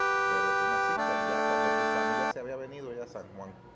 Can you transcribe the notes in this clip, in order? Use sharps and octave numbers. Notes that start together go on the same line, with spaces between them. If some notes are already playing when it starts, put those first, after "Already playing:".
Already playing: G4 B4 G5
A3 D4 A4 D5 G5